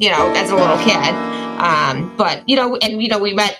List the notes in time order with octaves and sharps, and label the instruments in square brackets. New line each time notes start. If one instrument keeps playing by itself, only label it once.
[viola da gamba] A#3 [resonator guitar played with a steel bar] D4 D#5 [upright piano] E4 A4
[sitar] F#2 E3 D#5 [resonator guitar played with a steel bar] D4 C#5 F5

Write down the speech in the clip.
You know, as a little kid. Um, but you know, and you know, we met.